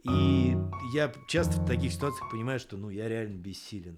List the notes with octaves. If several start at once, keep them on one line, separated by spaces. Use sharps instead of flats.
F#2 D#3 D#6
C#6
F2 D#3
C6
C#6